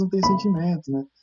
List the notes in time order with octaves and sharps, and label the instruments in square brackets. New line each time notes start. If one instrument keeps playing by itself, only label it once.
[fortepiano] B5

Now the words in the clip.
não tem sentimento, né?